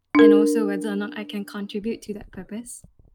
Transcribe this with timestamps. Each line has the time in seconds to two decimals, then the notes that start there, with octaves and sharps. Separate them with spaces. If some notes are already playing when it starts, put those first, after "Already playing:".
0.15 D4 A#4